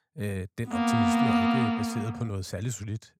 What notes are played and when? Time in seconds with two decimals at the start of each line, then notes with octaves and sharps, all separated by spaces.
0.68 A#3 B3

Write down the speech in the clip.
øh, den optimisme er ikke baseret på noget særligt solidt.